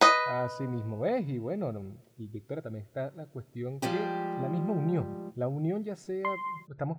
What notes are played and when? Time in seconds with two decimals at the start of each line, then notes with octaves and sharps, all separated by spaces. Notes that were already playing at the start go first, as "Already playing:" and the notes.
0.01 B4 D#5
3.82 F3 G3 G#3 G4
6.25 C6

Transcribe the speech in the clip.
Así mismo es, y bueno, Victoria, también está la cuestión que la misma unión, la unión ya sea, estamos